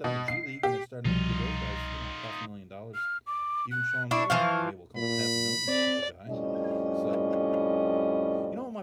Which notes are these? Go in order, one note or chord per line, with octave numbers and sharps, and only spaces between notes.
B2
C7
G4
C2 B2 F3 G3 D#4 F4
F6
D6
F#6
D4 E4 C#6
E3 F3 F5
A#2 B5
C4 D5
F2 A2 G3 C#4 D#5